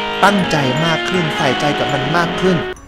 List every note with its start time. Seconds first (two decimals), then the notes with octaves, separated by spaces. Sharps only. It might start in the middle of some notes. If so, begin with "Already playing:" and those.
Already playing: G#3 A#4
0.23 A#2 D#4
0.44 C#4
0.54 A#2
0.63 D#4
0.84 A#2 F4
1.13 G#3
1.37 G#4
1.43 G#2 F#4
1.74 G#3 F#4
2.04 F2
2.33 G#3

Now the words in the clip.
ตั้งใจมากขึ้น ใส่ใจกับมันมากขึ้น